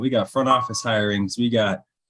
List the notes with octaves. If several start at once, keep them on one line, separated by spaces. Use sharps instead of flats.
C#6